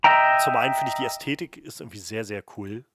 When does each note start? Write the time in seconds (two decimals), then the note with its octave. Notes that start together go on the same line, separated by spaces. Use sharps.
0.04 D#5 E5 G5 A#5